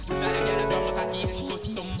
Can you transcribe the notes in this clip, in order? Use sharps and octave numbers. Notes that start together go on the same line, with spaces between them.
C#3 F#4
A4
A3 B4
F#3 D5